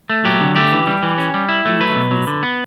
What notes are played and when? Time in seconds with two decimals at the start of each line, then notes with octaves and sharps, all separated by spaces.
0.10 A3
0.25 F#3 G4
0.41 D3
0.56 A3 G4
0.72 E3
0.87 G3
1.03 E3
1.18 C#4
1.34 G3
1.49 E4
1.65 A3
1.80 F#3 B4
1.96 B2
2.11 F#3
2.27 D3
2.43 B3